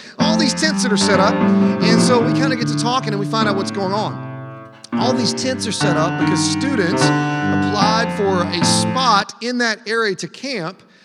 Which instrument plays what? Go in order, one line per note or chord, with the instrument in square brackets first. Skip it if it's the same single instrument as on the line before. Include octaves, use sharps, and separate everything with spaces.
[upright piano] F2 [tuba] A3
[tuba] G3
[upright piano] G2
F2
G2
[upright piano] A2 [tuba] G3
[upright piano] C3
[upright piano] C3 [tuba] F3
[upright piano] A#2
A2
A#2
[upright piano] A2 [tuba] D#3
[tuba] D3
D3
[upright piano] A2
[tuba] C3
[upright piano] A#2
[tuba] A2 [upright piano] C3
[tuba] G2
[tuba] F2 [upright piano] D3
[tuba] G2 [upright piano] D#3
[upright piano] C3
D3
[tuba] G2
[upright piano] F2
[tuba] G2
[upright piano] F2 [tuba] A2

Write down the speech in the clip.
all these tents that are set up. And so we kind of get to talking and we find out what's going on. All these tents are set up because students applied for a spot in that area to camp